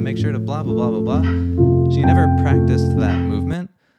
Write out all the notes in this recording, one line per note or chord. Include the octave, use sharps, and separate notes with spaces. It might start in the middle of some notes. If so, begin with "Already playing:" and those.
Already playing: A2 F3 A3
A2
F3 A3
F2
C3 A3 F4
F2 G5
C3 A3 F4
F2